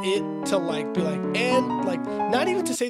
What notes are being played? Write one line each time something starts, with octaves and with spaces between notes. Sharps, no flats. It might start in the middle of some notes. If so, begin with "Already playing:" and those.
Already playing: G3 B5
D#3
C#4
A3
F#3
D3
B2 B5
A#5
C#4
G#3
G#5
B2 F#5
G#5
E4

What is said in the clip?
it to like be like and like not even to say